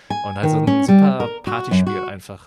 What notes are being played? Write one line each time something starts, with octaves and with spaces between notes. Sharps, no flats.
G#5
D#3
C#4
G3
A#4
F#4
F#2
F#4